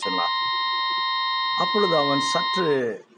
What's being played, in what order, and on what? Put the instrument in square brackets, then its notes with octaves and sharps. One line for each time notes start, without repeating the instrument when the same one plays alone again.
[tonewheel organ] A#5 C6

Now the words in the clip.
சொன்னார். அப்பொழுது அவன் சற்று